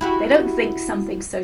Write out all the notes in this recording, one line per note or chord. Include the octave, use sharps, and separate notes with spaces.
E4 F#4 G4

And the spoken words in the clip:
They don't think something so